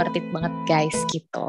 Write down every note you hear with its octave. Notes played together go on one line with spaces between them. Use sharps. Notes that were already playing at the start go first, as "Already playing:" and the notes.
Already playing: E3 A3 C4 B4
E3 A3 C4
E3 A3 B4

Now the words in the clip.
worth it banget guys gitu.